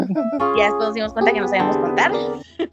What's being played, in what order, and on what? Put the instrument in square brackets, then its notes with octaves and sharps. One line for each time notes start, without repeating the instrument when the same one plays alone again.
[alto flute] E5
[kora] C#4 F4 F5 [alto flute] G#4
[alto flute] B3 [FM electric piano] G4 G#4
[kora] D3 E3 C4
[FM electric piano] G#4 A#4 D5